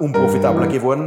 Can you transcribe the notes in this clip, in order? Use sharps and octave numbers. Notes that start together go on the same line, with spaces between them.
G2 A#4
E3